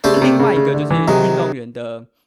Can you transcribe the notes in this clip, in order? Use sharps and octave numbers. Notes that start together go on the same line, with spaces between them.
C#3 A3 D4 G4 C5
C#3
C3
C#3
C#3
D3
E3
C3 D#3 F#3 G#3